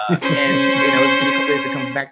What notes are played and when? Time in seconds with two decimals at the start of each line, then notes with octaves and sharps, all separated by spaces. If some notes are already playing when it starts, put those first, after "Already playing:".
0.22 C#4 C5